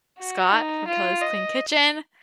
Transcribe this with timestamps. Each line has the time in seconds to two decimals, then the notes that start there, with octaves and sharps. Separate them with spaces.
0.19 F#4
0.53 D#4
0.87 F4
1.22 D#5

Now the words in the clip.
Scott from Kelly's Clean Kitchen